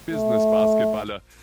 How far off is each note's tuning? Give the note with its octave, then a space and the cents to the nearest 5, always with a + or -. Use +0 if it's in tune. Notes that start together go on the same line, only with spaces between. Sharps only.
A3 -20